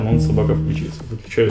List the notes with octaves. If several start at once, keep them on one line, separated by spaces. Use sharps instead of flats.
D2 D#3